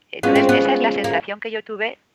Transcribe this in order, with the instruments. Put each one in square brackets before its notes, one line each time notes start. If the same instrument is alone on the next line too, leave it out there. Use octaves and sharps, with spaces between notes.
[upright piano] G#3 C#4 F4 [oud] B3
[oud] C4
B3
A#3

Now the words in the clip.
Entonces, esa es la sensación que yo tuve